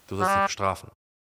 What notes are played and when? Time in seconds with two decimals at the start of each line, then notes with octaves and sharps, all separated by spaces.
0.21 F#3
0.27 G3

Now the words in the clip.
Du sollst nicht bestrafen.